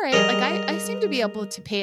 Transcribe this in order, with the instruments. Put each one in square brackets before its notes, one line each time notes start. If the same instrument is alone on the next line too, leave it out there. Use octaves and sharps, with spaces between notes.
[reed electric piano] G3 G#4 [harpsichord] A#4 D#5